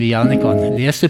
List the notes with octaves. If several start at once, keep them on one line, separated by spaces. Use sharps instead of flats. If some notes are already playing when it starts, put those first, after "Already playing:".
D#3 G#3 C4 D#5
E5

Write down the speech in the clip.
vi gjerne kan lese